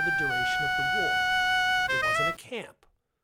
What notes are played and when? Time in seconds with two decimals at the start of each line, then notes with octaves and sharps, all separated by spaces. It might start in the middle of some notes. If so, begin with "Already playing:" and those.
Already playing: G5
0.30 F#5
1.89 C5
2.03 D#5
2.16 E5